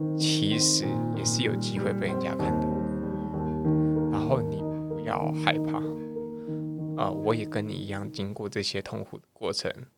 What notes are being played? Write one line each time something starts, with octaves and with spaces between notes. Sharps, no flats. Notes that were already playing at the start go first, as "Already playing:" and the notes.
Already playing: D#3 C4
D#3
C4
A#2
A#2
G3
G3
C4
D#2
G3
G3
D#2
D#3
A#3
D#3
D#4
A#3
D#3
D#4
A#3
A#3
D#3
D#3
D#4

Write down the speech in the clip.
其实也是有机会被人家看到的。嗯，然后你不要害怕。啊，我也跟你一样经过这些痛苦的过程，